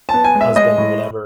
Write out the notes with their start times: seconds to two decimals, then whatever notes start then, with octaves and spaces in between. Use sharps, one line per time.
0.09 B3 A5
0.24 G#5
0.35 G#3
0.41 E5
0.56 G#3 D#5
0.78 A2